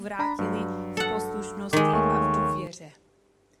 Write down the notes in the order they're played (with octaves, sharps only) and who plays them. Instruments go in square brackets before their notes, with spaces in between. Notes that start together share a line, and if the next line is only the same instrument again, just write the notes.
[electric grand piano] D4 A#5 B5
G2 F#3
[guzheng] A4 F#5
[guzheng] D#3 G#3 [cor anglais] G4
[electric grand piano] D#2 A3 [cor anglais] C#5